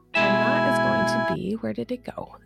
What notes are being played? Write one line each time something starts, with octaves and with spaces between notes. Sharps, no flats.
B2 G#3 E4 E5 G#5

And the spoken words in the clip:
And that is going to be where did it go?